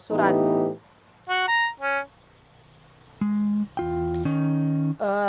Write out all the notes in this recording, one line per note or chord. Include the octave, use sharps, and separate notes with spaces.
A2 E3 B3 D#4 G4
F#4
A#5
C#4
G#3
E2 F4 G5
D#3 C#4 D#4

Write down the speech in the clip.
surat. Uh,